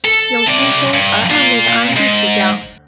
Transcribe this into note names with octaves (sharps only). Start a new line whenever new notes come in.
A4
C3 D5
G2
A#2 F4
G#2